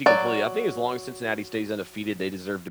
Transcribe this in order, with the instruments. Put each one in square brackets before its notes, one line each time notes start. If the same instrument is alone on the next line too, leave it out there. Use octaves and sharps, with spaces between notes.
[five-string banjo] F#3 D5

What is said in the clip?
you completely. I think as long as Cincinnati stays undefeated, they deserve to